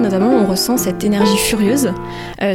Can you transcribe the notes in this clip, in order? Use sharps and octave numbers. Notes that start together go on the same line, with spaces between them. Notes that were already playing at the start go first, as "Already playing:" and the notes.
Already playing: B2 F#3 F4 G4
F#4
F4 G4
A2 F3
A4 B4
A#2 F3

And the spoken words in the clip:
notamment on ressent cette énergie furieuse, euh,